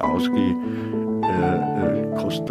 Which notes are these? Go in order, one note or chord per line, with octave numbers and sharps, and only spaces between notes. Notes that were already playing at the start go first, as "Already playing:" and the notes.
B3 B5
B3
B3
B3
A2
A2
A3
A2
A3 A5
D3
F#5
A3
F#5
D3
A2 D5
A3
A2 E5
E3